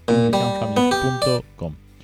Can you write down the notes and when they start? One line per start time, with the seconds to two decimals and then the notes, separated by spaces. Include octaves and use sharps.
0.08 A#2
0.33 G3
0.77 B3
0.91 G4
1.22 D5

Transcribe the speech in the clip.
englishandfamilies.com.